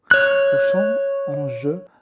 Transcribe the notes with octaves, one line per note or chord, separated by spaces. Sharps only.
C#5 F#6